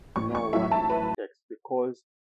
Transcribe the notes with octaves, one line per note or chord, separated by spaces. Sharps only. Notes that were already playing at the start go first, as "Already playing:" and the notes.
A1 C#6
C#6
A2 F#3 E5
A5
B4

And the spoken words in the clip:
to know what it takes because